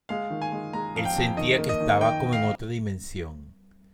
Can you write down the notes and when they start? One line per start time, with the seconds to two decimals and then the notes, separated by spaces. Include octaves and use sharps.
0.09 G#3 F5
0.30 D#3
0.42 G#5
0.52 G#3
0.73 G#3 A#5
0.95 F2 F5
1.05 G5
1.17 F2
1.37 D#3 D#5
1.58 A#3
1.69 D#5
1.80 D#3
2.01 D#3 G5
2.23 D#3
2.33 F5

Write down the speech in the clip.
Él sentía que estaba como en otra dimensión.